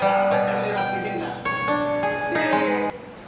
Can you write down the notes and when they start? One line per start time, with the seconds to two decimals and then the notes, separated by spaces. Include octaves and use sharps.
0.02 G3
0.31 B2
0.77 G5
1.45 C#5
1.68 D4
2.03 G#4
2.35 D#4
2.52 G#3